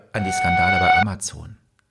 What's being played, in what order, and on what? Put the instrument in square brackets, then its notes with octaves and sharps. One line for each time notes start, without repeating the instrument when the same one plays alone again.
[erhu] F#5